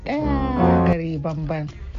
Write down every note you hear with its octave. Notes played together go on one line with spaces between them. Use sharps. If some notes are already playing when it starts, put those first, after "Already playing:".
C#2
F2 F3 F#3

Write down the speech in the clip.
ɗaya gari bamban